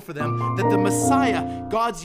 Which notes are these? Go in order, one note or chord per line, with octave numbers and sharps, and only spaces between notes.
A#2 D6
C6
A#3 D4 A#5
F2 F5